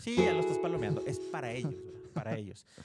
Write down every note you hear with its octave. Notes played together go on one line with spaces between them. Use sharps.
E4 F#4 G#4 A4 B4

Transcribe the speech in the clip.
Sí, ya lo estás palomeando. Es para ellos, ¿verdad? para ellos.